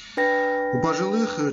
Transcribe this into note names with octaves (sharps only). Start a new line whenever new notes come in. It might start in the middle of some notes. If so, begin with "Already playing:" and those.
D4 B4 G5 A#6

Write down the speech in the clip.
У пожилых э,